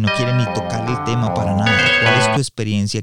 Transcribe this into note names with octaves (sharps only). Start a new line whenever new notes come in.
G3 D#5
F2
D3
F2
B3 C#5
C5
C#5
A2 B4